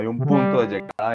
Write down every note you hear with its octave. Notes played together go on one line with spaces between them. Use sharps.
C3
D3
G3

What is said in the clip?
hay un punto de llegada